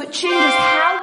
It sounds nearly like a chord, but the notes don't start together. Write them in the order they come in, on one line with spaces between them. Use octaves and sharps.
C6 D6 C5 G5 F5